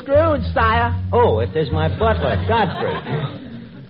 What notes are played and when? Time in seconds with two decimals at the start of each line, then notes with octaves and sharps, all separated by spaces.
0.15 F#2
0.37 E2
0.60 E2
0.74 E2
0.82 F#2
1.72 F#2
2.02 E2
2.32 F#2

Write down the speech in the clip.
Scrooge, sire. Oh, it is my butler, Godfrey.